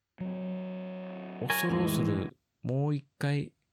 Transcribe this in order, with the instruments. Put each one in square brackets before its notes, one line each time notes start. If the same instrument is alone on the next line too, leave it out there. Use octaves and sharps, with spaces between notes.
[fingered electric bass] F#3 C4
[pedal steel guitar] A#4 C#5 G#5
[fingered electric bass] F2 A2 [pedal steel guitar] E3 G#3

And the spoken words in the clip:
恐る恐るもう一回、